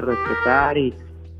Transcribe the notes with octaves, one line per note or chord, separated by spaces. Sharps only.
G4
A#4
A#4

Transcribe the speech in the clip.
respetar y